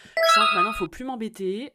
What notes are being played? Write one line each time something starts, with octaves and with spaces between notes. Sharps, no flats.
E5
G#6
E6
F6
D#6